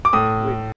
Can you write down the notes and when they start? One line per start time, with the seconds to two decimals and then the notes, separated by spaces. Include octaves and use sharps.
0.05 D6
0.13 A2 D#6